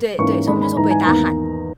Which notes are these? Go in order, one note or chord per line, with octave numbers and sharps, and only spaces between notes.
G#2 E3 A#3 C#4 C#6
G#2 D#3 G#3 B5
B5
G#2 E3 G#3 D#4 A#5
G#5
E2 D#3 A#3 D#4 A#5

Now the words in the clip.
对对，所以我们就说韦达罕